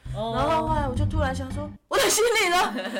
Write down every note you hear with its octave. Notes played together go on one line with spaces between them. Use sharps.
C3
C3
A#2
A#2
A2
G2
F2
G2